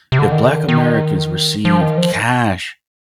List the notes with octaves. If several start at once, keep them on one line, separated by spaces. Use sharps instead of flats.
C3
D3
D#3
D3
D#3
D#3
F3
D#3
F3